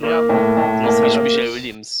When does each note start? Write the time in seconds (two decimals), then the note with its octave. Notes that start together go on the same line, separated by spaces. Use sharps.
0.03 A#3
0.29 A2
0.57 A2
0.83 A#3
1.11 A#3